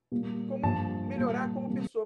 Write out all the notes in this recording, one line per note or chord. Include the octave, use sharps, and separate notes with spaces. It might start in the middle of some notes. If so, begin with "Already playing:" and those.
A#2 G3 A#3
G2 F3 A#3 A5
A#2 G3 A#3
C3 G3 A#3